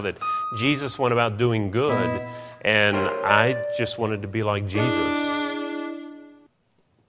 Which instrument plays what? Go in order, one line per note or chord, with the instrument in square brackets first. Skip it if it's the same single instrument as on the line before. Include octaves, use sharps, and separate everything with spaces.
[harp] D#6
[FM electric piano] A#2 B3 [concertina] E4 E5 [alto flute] D#5
[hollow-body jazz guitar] G4 A#4 C5 C#5 G5
D5
[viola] D4 [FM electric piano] E4 G#4 D#5